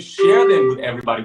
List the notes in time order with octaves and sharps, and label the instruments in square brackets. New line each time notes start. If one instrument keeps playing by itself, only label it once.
[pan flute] G4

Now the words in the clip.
share them with everybody